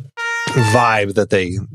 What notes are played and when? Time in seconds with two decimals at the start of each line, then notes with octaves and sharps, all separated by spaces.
0.18 A#4
0.57 A5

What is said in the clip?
vibe that they